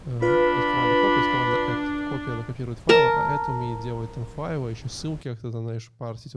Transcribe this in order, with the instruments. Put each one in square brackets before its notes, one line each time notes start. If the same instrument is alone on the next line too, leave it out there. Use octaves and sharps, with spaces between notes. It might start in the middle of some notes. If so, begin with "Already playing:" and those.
[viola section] D4 [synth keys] F4 B4 [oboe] B5
[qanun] A#4 A5 A#5